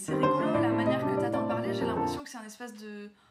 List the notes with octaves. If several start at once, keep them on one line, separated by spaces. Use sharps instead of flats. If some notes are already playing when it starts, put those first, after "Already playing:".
D#3 G3 C4
D3 C5
F3 A3 D4
A2 D5
A3 C4
C3 D#5
G3 D4
A2 D5
A3 C4 D5
A#2 D5
G3 A#3
F2 A#4
D3 F3 A4